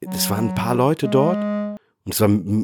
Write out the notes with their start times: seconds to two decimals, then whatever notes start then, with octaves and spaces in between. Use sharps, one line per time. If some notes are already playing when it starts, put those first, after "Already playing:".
0.06 F#3
1.03 G#3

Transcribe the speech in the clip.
es waren ein paar Leute dort. Und es war,